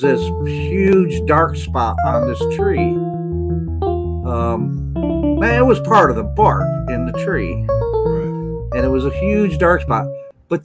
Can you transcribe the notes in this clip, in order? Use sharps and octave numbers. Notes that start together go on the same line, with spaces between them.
F3 A4
E2
D3
E2
F3
F3
E2
D3
E2
E2
E2
F5
D3 E5
D5
E2 C#5
E3 A#4
E2 G4
E3 F4
E3
E3
E2
E3
E2
G4
E2 F4
E2
E2
F3
C#3
C#2
F3 E4
D4
C#2 E4
D4
C#2 E4
C#3 D5
C#3
F3
C#2
C#2
C#3
E3 E5
A#1
E5
E3
E3 C#5
A#1
A2
A#1 C#5
A#4
A#1
A4
E3 A#4
E3
A#1
A#1
D5
D2 C#5
D2
D2
F3
D2
D2
C#3